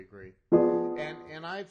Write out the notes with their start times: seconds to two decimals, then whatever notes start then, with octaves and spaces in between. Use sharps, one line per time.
0.52 F3 B3 F4 G#4 D5